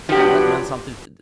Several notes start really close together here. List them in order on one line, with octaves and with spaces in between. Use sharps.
F3 G4 F#3 B3 D4